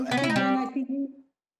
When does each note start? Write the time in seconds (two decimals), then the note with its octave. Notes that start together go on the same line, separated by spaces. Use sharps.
0.11 B3
0.17 C#4
0.24 E4
0.30 D#4
0.36 G3